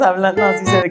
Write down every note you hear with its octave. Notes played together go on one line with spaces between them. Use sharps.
A4 F5
A#2 F#4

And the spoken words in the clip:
hablando, no, sí sé de